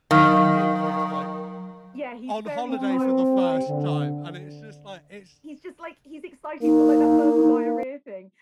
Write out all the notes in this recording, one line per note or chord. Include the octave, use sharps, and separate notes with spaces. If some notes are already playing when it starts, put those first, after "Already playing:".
D#3 F#3 F5 F6
C4
D3
A#3 D#4